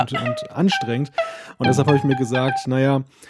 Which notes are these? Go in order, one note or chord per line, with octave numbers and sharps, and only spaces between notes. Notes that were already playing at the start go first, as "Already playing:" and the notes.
Already playing: G2
E5
D#5
G5
E5
G#2 E3 G5
G#5
G5
G5
G5